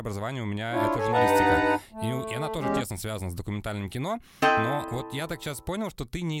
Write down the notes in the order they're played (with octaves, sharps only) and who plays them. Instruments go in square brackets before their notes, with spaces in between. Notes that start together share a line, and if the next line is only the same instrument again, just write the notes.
[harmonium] D4 E4 F4 C#5
A4 C#5 G#5
G2 D#4 B4 F#5 A5 A#5
A3
E2 G#3 C#4 G4
[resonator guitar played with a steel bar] C4 E4 A4 D#5 G5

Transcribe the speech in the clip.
образование у меня— это журналистика. И, и она тоже тесно связана с документальным кино. Но вот я так сейчас понял, что ты не